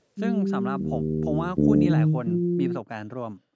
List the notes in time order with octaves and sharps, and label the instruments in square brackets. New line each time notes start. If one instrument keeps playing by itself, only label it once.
[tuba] G3
D#2
D2
D#3
F3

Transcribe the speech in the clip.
ซึ่งสำหรับผม ผมว่าคู่นี้หลายคนมีประสบการณ์ร่วม